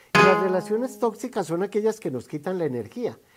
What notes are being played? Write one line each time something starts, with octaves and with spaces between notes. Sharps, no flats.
G#3 G#4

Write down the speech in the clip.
Y las relaciones tóxicas son aquellas que nos quitan la energía.